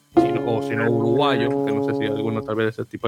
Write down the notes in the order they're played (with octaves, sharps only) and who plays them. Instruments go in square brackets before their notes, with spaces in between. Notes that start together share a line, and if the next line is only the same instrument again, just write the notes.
[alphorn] C#3 [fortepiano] F4